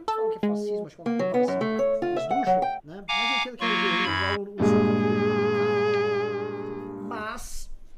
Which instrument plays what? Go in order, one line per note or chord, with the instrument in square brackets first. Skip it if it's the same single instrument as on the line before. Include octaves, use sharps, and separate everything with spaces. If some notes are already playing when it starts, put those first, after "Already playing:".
[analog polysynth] A4
G#3
[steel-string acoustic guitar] A#3
F#3
B3
F#2
A3
C#5
F4
E5
F#5
F#3
G5
[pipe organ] F5 F#5 G#5 A#5 D6
F#3 A#3 F4 C#6
F#2 B5 G#6
[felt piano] G2 A#2 G#3 [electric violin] G#4